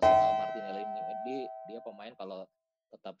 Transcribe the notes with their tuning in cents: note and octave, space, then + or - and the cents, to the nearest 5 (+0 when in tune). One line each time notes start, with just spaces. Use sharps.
E5 -25 G5 -40 C6 -30